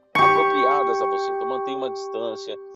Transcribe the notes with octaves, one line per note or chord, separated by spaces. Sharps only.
G4 C#6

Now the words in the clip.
apropriadas a você. Então, mantenha uma distância.